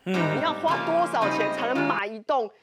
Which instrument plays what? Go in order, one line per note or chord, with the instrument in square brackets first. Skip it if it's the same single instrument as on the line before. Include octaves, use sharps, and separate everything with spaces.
[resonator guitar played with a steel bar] G#2 G3 C4 D#4
C#3 F3 A#3 C#4
C#3 G3 C4 D#4 D#5
D#5
C#5
D#3 G#3 F4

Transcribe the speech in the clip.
嗯，你要花多少钱才能买一栋